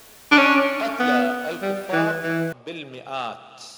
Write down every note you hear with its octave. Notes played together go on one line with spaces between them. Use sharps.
D4
C#4
B3
G3
E3
E3